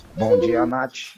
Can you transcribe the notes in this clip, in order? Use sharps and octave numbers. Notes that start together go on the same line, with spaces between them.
C#5
B4
F4
E4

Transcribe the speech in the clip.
Bom dia, Nath.